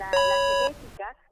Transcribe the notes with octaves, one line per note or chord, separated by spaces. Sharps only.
C#5 B5